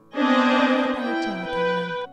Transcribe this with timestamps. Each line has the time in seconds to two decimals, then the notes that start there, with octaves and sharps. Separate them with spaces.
0.15 B3 C4 D4 C5 D#5 G#5
0.99 E4 G5
1.40 B4 G5